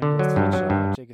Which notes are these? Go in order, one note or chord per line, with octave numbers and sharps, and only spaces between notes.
D3
F#3
G2
F#3
G2